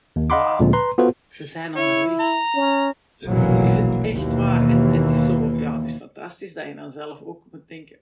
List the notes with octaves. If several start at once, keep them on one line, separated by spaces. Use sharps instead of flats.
D#2
D#5 F5 F#5 B5 C6 D6
D2 A#2 D3 F3 G#3 C4
B4 A#5 C6
B3 F4 F#4 A4 B4 C5
E4 C#5
A#5
C#4
F1 A#1 B2 E3 F#3 A#3
D#2 B2 E3 A#3